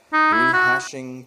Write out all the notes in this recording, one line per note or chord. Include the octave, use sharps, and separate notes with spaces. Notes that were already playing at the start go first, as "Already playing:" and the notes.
D#4
E4
F#4